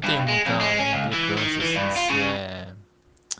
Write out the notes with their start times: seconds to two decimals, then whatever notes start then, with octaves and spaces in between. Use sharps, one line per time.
0.04 G2
0.28 G#3
0.47 F2
0.61 G#3
0.79 C#4
0.93 C#2
1.13 E3
1.38 D#3
1.61 E3
1.75 G2
1.96 F4
2.10 C#3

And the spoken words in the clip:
tenho muita implicância, assim, se é